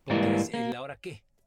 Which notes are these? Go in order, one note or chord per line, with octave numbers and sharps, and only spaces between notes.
G#2 E3 G3 A#3
A#3